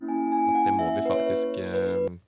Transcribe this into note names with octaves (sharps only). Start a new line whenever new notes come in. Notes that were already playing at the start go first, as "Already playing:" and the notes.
Already playing: A#3 C#4 E4
G#5
G#5
F#5
E5
B4
C#5
B4